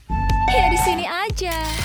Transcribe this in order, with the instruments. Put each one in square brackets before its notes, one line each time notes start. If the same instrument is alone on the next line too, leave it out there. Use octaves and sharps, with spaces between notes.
[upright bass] F#1 E2 [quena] A5
[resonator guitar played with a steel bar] F#5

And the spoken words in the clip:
Ya di sini aja.